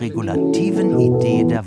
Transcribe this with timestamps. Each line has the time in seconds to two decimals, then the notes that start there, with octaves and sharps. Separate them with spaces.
0.14 E3
0.33 C#4 F#4 A4
0.53 A2
0.72 E3 B3 A4
0.92 B2
1.12 B3 A4
1.31 E2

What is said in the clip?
regulativen Idee der